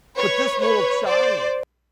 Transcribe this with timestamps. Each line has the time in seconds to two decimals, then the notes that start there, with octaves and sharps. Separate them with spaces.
0.16 B4 C#5
0.61 B4 C#5
1.06 C5 D5